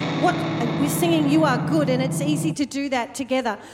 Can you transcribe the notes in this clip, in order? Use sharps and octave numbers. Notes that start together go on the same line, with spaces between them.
D3 E3 G3 B3 C#4 E4